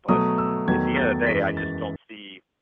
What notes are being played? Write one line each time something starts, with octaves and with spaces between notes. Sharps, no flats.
B2 F#3 A3 D#6
E6
E2 D#3 F#3 A3 G#6
A6
F#2 E3 G#3 B6
A6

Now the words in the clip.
But at the end of the day, I just don't see